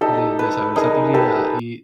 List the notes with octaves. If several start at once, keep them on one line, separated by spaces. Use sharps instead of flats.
D#4 G4 A4
B4
D#4 G#4 A#4
G4 A4 B4